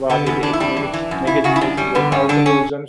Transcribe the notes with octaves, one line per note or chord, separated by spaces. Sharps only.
D3 B3
E2 B3
E2 D4
E4
G3 D4
E3
E3
F#2
C#3 E4
C#3 F#4
E4
F#2 D4
G3 C#4
D3 B3
G2 C#4
D3 D4
C#4